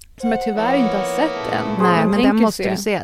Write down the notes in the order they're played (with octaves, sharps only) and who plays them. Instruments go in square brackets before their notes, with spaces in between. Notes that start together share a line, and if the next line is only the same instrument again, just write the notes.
[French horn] C5 [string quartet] F#5
[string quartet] F3 F#5 [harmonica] A#3 B3 E4 [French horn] C#5
[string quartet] A#2 C#3 A3
[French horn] C#4 [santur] G#4 C5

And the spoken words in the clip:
Som jag tyvärr inte har sett än. Nej, men den tänker måste du se.